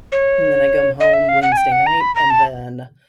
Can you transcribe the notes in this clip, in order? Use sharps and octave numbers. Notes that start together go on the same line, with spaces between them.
C#5
D#5
E5
F5
F#5
G#5
G5
F#5
A#5
B5
A#5
A5